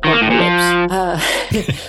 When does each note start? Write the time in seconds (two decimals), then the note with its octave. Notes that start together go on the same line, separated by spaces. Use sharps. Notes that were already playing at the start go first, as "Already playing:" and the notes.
0.04 D#3
0.13 A#3
0.22 A2
0.30 A#2
0.39 F3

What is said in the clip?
purple lips. Uh,